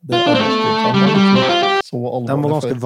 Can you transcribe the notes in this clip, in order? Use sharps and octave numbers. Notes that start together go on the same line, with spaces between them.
F4
D4
C4
A3
G3
A3
G3
C4
G4
F4
G4